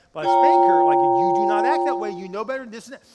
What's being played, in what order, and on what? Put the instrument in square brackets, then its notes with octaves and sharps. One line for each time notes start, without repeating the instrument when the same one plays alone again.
[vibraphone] F4 C#5 G5 A#5